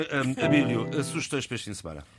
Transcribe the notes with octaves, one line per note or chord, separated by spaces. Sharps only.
C3 E3 B3 D4 E5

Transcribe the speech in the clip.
Um, Abílio, sugestões para este fim de semana?